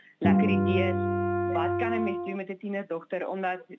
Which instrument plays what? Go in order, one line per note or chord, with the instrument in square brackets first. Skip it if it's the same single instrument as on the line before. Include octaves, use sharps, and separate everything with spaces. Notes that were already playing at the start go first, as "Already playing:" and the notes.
[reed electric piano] G2 [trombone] F4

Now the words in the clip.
lekker idees wat kan 'n mens doen met 'n tienerdogter omdat